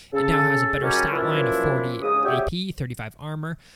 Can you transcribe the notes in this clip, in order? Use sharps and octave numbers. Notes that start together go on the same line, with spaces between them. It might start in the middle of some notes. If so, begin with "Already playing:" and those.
C#3 A4
D#3 F#3 G3 C#4
F#2 A#2 E3 F3 D4 E4
G#2 C#3 D#6
F#4 G4 C#5 D5 E5 G5